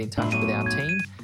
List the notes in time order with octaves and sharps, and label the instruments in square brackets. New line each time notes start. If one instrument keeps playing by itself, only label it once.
[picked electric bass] A2 [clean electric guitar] D4 E4 F4
[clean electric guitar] B2 F#3 C#5 [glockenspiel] D#7
[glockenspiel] G#6
D#7